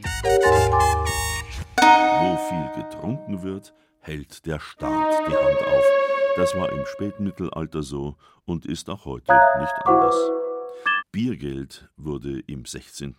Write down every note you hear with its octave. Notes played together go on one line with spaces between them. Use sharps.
G4 A#4 C#5 F#5
D#2 G#2 A#4 G#5 C6 A6
G5 G#5 C6 D6
D#4 F#5
D#4
C#5
C#5 F5 A#5 D#6 F#6 G#6
E5
E4 F#4 C5 F#5 C#6 D6
B4
D6 G#6 A6 E7 G7